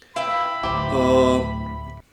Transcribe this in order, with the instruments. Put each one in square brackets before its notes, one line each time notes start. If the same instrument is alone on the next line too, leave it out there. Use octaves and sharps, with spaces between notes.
[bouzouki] E4 B4 G5 [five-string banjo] F5 [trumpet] B5
[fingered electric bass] D2 A2 [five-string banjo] G4 C5